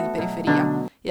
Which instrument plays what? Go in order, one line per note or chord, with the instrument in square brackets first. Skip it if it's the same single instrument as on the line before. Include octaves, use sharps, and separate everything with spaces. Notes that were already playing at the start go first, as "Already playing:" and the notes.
Already playing: [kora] A3 B3 F#4 A4
B2 F#3
B2 D3 F#3 D4